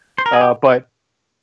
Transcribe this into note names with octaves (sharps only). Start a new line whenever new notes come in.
C5
A#4
G#4
G4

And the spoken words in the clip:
Uh, but